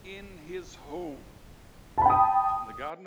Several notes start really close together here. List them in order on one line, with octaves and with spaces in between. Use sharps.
A5 B5 G5 D#6